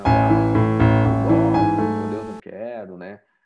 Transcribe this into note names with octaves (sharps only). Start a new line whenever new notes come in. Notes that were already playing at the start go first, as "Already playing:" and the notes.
A1 G#5
E3
A2
A1
A1
E3
G#2 G#5
A3